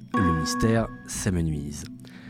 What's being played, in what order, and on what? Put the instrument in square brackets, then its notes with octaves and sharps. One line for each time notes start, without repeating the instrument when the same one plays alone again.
[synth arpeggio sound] B3 [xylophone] C#6 G#6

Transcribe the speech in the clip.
le mystère s'amenuise.